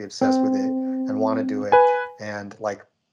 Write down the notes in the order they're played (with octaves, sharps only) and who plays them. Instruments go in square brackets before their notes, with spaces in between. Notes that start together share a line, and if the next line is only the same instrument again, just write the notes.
[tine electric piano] C4
[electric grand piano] B4 G#5